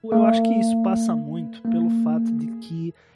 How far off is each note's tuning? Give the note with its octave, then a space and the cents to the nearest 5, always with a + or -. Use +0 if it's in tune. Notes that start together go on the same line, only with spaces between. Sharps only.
A#3 -45
A#3 -30